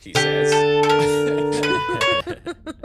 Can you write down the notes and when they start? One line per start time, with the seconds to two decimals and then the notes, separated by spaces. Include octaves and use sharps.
0.15 D3 G4
0.52 A4
0.83 A4
0.89 A#4
1.63 B4
2.01 C#5